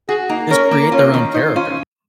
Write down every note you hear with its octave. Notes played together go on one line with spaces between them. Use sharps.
F#4 G#4
A#3 D#4
C#4 A#4
A#3
C#4 F4
D#3
D#4 C5
C#4 F4